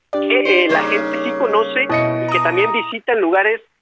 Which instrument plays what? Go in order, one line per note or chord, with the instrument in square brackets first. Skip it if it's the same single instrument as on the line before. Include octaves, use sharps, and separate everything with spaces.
[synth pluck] D4 G4 D5
[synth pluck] D#4 [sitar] C5
[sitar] C#3 G3 A#3
[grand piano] B2 D#5 C#7 [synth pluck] E4
[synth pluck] A#5 D#6